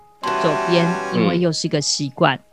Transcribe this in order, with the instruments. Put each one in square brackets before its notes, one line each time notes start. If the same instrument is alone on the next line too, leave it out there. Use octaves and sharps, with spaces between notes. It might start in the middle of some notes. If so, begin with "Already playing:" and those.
[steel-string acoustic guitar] B2 E3 [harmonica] G3 C#4 F#4 [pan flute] A5 [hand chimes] C6